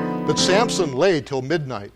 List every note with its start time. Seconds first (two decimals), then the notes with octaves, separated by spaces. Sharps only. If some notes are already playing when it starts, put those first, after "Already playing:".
Already playing: D3 F3 B3 D#4 B5
0.38 D3 F3 C4